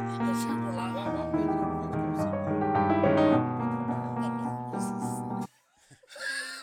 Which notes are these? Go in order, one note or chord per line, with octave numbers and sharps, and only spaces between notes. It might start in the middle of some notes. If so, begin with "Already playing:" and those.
Already playing: A#2 G4
A#3
A#2
A#3
E2 D#4
D#4
D#3 G#3 E4
G4
E2
D#3 G#3
G2 D#5
C#5
D#3 G#3
G4
G2 G4
E4
D#3 G#3 C#4
D#4
B2
A#3
B2
A#3
B2
G3 A#3
B2
G3 A#3